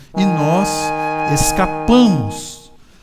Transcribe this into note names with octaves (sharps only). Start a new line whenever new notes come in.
D#3 G#5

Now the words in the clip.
e nós escapamos.